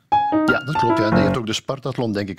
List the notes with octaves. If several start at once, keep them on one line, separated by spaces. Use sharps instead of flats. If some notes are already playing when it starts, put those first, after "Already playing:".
G#5
D#4
F6
A5
E4
F#1